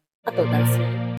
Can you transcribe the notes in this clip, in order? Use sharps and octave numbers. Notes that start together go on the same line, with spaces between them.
A#2 F3 A#3 D5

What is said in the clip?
あと惰性。